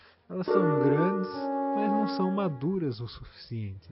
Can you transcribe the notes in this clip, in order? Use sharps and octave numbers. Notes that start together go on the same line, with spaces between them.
D4 F#4 A4 A#4
C#4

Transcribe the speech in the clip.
elas são grandes, mas não são maduras o suficiente.